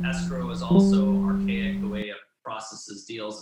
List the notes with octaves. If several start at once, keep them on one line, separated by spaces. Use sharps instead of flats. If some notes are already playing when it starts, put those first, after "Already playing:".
Already playing: F3
F3
G3